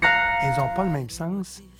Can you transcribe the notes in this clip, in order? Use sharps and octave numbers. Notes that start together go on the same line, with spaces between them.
F5 A#5 F#6 A#6 C#7